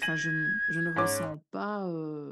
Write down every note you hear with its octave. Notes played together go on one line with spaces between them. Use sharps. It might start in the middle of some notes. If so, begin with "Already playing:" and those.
G#6 A#6 D#7 F#7
G#2 C#4 D6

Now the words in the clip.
Enfin, je, je, ne ressens pas,